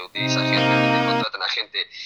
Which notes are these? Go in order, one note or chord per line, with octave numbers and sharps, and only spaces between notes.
C3 D#4
A#3